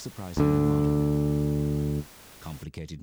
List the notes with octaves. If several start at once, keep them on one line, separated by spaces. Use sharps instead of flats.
D2 D3